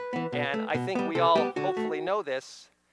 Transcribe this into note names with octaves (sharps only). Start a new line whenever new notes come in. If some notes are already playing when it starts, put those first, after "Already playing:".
Already playing: B4
E3 B3
B2
A3
B2
G3 B3
C3 A4
G3 B3 G4
D3 F#4
A3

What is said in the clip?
And I think we all hopefully know this